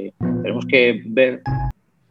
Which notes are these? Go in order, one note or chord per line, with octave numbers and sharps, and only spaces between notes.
A#2 F3 B3
G#1 C3 G#5